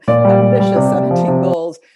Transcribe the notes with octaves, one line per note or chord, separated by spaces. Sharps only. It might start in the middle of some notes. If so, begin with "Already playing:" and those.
A#2 D5
G3
G3
G3
C3 D5
C3
F3
C3